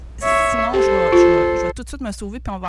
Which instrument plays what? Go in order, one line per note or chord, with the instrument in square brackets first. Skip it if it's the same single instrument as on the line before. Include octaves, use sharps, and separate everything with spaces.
[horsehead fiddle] C#5 E5
[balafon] G4 [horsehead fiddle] A4 C5
[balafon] F4